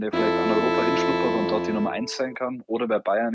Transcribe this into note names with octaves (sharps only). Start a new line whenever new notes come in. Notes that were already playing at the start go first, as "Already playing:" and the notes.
F2 E4 A4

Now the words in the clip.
der vielleicht an Europa hinschnuppert und dort die Nummer eins sein kann, oder bei Bayern